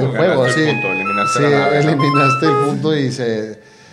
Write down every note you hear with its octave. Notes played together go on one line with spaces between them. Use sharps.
D#5
G#5
E6
F5
C6
E6
G#4